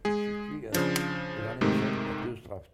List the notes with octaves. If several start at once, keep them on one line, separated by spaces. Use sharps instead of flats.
G#3 G#4
C#3 F3 D4
G#2 C3 D#3 G#3 A3